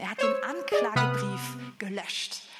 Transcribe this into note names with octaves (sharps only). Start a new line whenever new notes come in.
C5 C#5 E6
G#4 D5 D#5
C3 B3 B5 D#6 F6 F#6